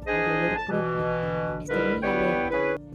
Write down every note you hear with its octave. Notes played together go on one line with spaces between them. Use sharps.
G#2 D4 G#4 C5 D#5 G#5
A5
B2 E3
G#2 G3 E4 A#4 B4
G3 B3 E4 B4 C#5 G5
C#4 E4 G#4 B4